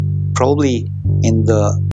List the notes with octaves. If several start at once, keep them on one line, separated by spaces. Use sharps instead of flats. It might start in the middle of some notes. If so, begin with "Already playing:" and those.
Already playing: G2 D3
G2 D3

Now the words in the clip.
probably in the